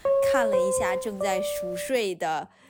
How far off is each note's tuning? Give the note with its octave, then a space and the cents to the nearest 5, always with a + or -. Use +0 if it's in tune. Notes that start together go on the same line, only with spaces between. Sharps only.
C#5 -20
C5 -20
D5 -5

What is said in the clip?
看了一下正在熟睡的